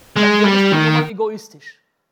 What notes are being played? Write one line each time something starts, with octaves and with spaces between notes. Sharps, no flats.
G#3
G3
D#3